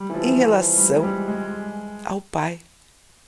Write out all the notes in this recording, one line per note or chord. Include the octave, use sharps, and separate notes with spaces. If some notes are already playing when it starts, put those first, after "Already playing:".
Already playing: G3
E3
F3
G3
G#3
G3
G#3